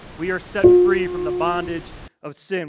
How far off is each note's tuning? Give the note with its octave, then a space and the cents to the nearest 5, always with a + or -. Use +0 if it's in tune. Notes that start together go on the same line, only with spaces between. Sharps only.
F4 +40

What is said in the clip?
we are set free from the bondage of sin.